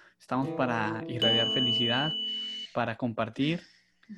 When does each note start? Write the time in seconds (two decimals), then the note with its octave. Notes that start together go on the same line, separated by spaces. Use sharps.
0.42 D#3 E3
1.22 A3 A#3 C4 F#7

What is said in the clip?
estamos para irradiar felicidad, para compartir.